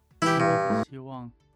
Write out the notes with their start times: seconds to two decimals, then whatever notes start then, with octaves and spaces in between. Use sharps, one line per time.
0.22 E3 E4 G4
0.40 G2
0.70 A2